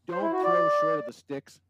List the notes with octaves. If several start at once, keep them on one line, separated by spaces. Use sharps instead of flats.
C5
E4
F#4
D5